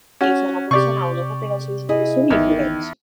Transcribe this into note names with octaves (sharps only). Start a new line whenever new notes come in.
C#4 F#4
C3 G4 D5 C#6
E4 G#4 D#5
G#1 E2 D#3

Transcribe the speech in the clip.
eu sou uma profissional, eu não vou pegar o seu dinheiro e sumir, cliente.